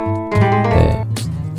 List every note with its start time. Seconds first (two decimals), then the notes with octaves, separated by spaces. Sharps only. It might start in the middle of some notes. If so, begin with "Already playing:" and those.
Already playing: A3 E4
0.31 G#3
0.41 G3
0.52 G#3
0.64 A#3
0.71 A3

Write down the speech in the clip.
É.